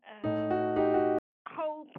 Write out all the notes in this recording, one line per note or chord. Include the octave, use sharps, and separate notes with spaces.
A2 A3 D#4
F#4
D#4 G4
F#4